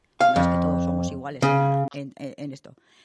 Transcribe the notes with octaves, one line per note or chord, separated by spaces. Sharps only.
F5
F2
C#3